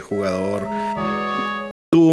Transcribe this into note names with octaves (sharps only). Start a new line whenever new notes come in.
C#5 E5
G#3 A#5
E3 G#3 F#4 G#4 C#5 D5 D#6